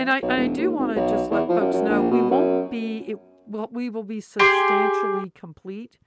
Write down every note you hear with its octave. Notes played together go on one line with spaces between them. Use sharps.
B1
E1
D#2
G#1
B1
E2
F3
F#2
F#2
A#1
B2
F#2
G4 G#4 G5 C6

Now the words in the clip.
And I, and I do want to just let folks know we won't be, it, well, we will be substantially complete,